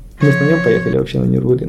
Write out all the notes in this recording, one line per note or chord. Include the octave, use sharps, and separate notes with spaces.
F3 C#5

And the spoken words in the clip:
Мы же на нем поехали вообще на Нюрбурин.